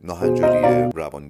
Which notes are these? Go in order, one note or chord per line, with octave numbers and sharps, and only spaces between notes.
B2 G#4 C5
C5 D#5
B2 D5 F5